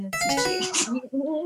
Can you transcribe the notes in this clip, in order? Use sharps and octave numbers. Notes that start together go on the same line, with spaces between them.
E5
F5
C#4
B4
F#4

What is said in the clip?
c'est chiant.